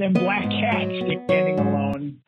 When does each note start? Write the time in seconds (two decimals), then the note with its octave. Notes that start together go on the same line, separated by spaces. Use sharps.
0.15 B3 D#5
0.44 G#2
0.72 F#3
1.01 B3
1.29 F#3 C#5
1.57 G#2